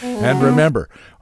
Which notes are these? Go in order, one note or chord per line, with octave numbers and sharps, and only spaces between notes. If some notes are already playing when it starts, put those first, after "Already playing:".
B3
G#3
F#3
D#3 B3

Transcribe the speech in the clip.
And remember,